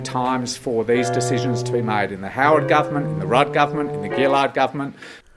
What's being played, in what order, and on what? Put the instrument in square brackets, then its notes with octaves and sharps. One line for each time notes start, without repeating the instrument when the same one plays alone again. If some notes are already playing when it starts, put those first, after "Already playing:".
Already playing: [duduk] C3
[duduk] B2 [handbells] G4 B4 D5 F5
[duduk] C3
[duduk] C#3 [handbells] E4 G4 C5
[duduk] D#3
D#3
D3
[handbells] F4 G#4 C#5 F#5 A5